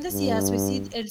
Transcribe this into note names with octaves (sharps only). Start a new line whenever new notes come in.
G2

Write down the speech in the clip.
decía, suicidio, el